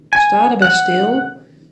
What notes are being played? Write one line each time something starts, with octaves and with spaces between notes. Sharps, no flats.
G#5
F#5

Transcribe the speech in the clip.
Sta erbij stil